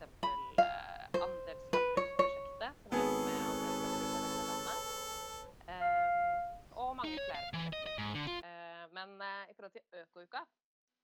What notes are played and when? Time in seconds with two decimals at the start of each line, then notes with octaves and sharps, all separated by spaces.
0.23 B5
0.58 F5
1.14 C5
1.73 B4
1.97 C#5
2.19 C#5
2.92 G#1 B3 G#4 A4 B4 C#5 A5
5.81 F5
7.04 D#4
7.17 C#5
7.35 F5
7.53 E3
7.73 D#5
7.86 D#5
7.98 G#2
8.15 D3
8.27 F4